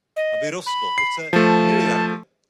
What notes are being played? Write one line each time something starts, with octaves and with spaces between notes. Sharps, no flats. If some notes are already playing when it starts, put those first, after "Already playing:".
D#5
B5
C7
F3 A3 A5